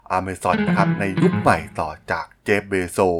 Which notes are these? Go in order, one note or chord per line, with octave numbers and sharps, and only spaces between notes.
A3
G#3
F3
E3
E3
F3
G#2